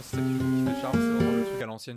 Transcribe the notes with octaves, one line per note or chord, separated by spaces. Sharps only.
C3
C3
C#4
A#3
G3